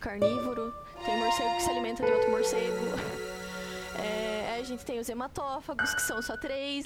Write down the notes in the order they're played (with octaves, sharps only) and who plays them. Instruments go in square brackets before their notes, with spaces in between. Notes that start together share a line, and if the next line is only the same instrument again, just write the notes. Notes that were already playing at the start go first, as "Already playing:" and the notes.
[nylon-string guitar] D5
[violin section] F4 A#5
[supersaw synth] F#3 F6 B6 [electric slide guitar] A4 [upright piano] B4
[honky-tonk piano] F#6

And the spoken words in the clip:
carnívoro, tem morcego que se alimenta de outro morcego. É, a gente tem os hematófagos, que são só três,